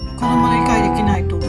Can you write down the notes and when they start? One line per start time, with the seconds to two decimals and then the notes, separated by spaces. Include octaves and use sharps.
0.22 E3 B5
0.44 B3
0.66 E3
0.87 E3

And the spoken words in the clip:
子供で理解できないと思う。